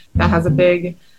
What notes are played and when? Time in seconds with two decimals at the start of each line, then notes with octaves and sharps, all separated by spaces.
0.15 F2 E3 A3
0.48 D3 A3 C4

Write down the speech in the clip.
that has a big